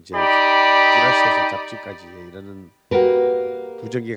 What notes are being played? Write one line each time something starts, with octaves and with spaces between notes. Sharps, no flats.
D#4 G4 D5 B5
A#3 F#4 G4 A#4 B4